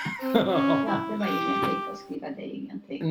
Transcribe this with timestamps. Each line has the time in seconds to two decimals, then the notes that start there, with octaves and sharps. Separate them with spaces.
0.20 C4
0.54 C#4
0.88 E4
1.22 G4